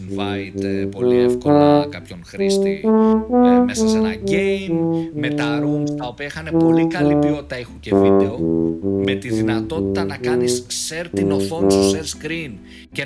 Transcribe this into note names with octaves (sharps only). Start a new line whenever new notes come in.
G2
G2
B2
D3
G3
A3
B3
A3
G3
E3
D3
E3
D3
G2
E2
G2
A2
G2
B2
G2
G2